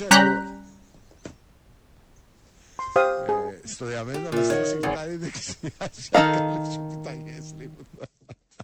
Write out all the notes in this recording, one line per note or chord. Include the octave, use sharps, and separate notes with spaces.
G3 C#4 A#5 F#6 G6 B6
C6
G4 C5 F5 D#6
G#4
G4
A#2 F4 E5
D#3 C#5 D#5 F#5
G#1 C#3 E3 G#4
D#3 C#4 A4 D#5 F5